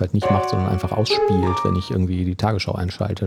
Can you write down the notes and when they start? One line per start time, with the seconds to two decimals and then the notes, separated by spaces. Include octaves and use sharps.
0.22 F#4 C#5 D5 C6
1.10 G#4 A4
1.43 A#5 D6